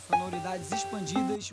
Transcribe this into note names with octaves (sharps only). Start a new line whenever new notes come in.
G#5
G4
G4
C4